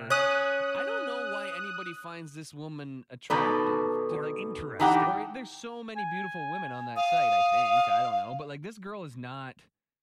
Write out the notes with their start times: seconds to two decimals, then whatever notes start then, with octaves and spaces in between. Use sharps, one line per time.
0.10 C#4 D#6 F#6
3.30 B2 D#3 D#4 A4 B4 D5
4.80 E3 D4 D#4 G4 F#5 G5
5.96 G#5
6.96 F5 D#6